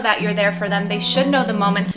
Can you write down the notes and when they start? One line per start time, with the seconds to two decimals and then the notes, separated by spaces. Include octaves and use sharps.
0.19 F3
0.42 C4
0.66 F3
0.91 B3
1.14 F#3
1.38 F#3
1.62 F3